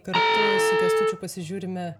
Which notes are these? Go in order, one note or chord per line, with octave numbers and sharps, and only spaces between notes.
A4 A#5